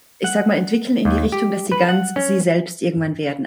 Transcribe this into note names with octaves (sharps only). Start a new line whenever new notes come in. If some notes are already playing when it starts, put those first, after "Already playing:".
F#5
D#2
G4
B4
F#5
C#4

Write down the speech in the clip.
ich sag mal, entwickeln in die Richtung, dass sie ganz sie selbst irgendwann werden.